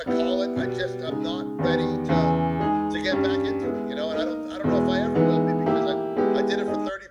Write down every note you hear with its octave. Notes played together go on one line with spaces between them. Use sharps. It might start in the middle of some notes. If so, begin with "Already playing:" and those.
G3 B3 E4
B2 G3 B3
C#3 G#3 D#4
E2 D#3 G3 B3
E2 C#3 E3
G#3 D#4 G#4
G2 G3 C#4
G#3 B3 E4
A#3 D#4 A#4 D#5
E2 B2 G#3 B3 E4
E3 G#3 B3 D#4
A#3 E4 G4
G#3 B3 E4 G4
G#3 D#4 G#4 D#5